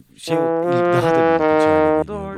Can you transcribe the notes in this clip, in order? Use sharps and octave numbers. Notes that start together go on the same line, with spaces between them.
E3
F3
E3
D#3